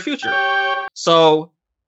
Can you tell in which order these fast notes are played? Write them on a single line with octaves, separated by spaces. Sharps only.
G5 G4 C#5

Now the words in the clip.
future. So